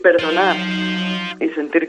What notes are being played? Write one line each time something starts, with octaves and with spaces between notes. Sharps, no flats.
F#3 D#4 F4 C5